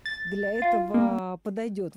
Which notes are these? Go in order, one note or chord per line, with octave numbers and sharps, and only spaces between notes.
A6
F4
A#3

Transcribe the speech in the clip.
для этого подойдет.